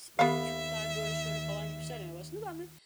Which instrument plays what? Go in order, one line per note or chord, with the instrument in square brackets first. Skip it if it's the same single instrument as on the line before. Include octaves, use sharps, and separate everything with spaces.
[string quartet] D#2 [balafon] D#3 G4 [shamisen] B3 F5 [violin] E5